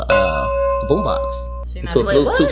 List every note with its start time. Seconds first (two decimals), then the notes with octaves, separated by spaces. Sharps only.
0.10 C#5 C6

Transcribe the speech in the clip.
uh, a boombox. Into a Bluetooth what?